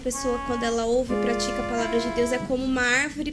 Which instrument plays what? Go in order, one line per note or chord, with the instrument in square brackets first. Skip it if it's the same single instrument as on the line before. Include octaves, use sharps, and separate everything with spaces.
[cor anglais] C#4
[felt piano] G#3 [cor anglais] F4 [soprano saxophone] D5
[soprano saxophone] E4